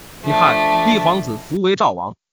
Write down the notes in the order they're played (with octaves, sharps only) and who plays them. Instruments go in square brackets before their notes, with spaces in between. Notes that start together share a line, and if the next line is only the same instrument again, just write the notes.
[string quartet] F3 A3 D4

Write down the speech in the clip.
乙亥，立皇子福为赵王。